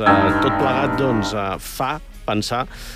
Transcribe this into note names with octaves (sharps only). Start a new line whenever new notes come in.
F1 G2 D#4 G5 E6 G#6